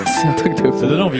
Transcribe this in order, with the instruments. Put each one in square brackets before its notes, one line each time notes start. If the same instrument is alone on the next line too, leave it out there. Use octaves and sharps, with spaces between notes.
[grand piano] G5
[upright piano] E3 [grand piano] A5
[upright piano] A4
G3
D4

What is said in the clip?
C'est un truc de fou. Ça donne envie.